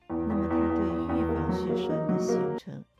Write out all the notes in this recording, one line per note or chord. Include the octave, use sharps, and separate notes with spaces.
E2
E2
E2
E2
E2
E2
A#3
F#3
A#3
D#4
F#3
A#3